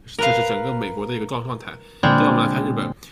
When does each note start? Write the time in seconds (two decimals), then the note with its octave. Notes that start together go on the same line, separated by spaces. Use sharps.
0.19 A#4 B4 F5
2.03 A#2 D3 G3 G#3 C4